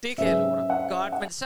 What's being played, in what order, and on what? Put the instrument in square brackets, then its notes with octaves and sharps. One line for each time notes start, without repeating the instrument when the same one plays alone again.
[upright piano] G#2 F#3 C#4 G#4 B4 [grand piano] E5
[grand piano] F#5
F#5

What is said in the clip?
Det kan jeg love dig. Godt, men så...